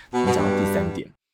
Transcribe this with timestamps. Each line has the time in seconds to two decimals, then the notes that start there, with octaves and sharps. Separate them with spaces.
0.14 B2
0.26 B2
0.37 G2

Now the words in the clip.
我们讲到第三点，